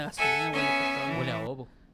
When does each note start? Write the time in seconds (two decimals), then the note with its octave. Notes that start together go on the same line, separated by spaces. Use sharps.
0.19 A4 E5 F#5 G#5
0.53 B3 C#4 E5 G#5
1.08 E3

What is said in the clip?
a gasolina, huele a petróleo. Huele a ovo.